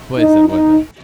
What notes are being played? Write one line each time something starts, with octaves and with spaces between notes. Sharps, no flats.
D#4
D#4